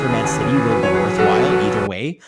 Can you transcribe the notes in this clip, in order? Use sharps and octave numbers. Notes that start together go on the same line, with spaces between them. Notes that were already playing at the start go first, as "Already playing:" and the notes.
Already playing: C#3 E3 G#4 B4
D#2
D#2
C#3
E3
B2 B4
F#3 C#5
G#4 B4
B1
B1 F#4 A4
B2
F#3